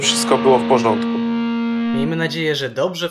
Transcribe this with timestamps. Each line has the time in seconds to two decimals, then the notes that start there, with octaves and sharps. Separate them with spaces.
0.04 A#3 C#5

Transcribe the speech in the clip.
wszystko było w porządku. Miejmy nadzieję, że dobrze